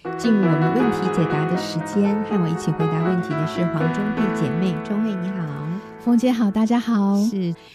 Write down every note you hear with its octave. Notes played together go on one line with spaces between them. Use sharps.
E3 F#4
B3
E3 E4
F#4
G#2 G#4
G#4
E3
F#4
G#2 D#4
D#4
G#2
A4
G#2 G#4
F#4
G#2
G#4
E4
A2 F#4
F#4
E4
A2
E4
E3 B3
E3 A3